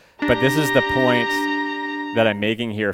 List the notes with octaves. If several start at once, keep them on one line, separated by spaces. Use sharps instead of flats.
D4 G4 A#5 A#6